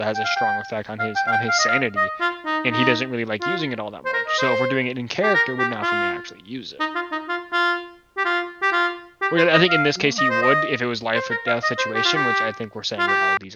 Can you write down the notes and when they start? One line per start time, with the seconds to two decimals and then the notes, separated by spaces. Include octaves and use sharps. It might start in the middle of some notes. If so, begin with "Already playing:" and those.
0.15 G5
0.24 F5
0.36 G5
0.99 F5
1.16 G5
1.27 F5
1.32 G5
1.48 F5
1.59 D#5
1.69 F5
1.97 D#5
2.20 F4
2.45 D#4
2.70 D#4
3.41 F4
4.06 C5
4.13 A#4
4.27 D#5
4.38 C5
5.23 G4
5.34 A#4
5.59 G4
5.82 F4
6.80 D#4
6.95 F4
7.12 D#4
7.29 F4
7.53 F4
8.17 G4
8.25 F4
8.62 G4
8.72 F4
9.22 G4
9.37 C5
9.54 D#5
9.69 F5
10.18 D#5
10.30 C5
10.42 D#5
11.15 C5
11.31 A#4
11.47 F5
11.63 D#5
11.79 C5
11.94 G4
12.05 F4
12.16 G4
12.99 F4
13.08 G4